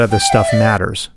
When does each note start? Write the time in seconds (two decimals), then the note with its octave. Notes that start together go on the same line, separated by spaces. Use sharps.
0.11 G5
0.30 E5
0.49 D5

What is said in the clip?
other stuff matters